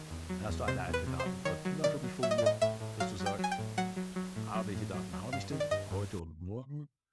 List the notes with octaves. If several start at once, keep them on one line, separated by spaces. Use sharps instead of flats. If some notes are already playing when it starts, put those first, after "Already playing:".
Already playing: D#3
E2
F#3
E2
C3 C5
E2
B4
C3
C5
F#3
D#3 C#5
F#3
D#3 D5
F#3
F#3 E5
D#5
D5
A2 D#5
A2 E5
A2
F#3 F5
F#3
G5
F#3 G#5
G5
A2
F#3 F#5
F#3
F#3
A2
F#3
A2
F#3
F#3
G2 F5
D#3
D5
G2 D#5
G2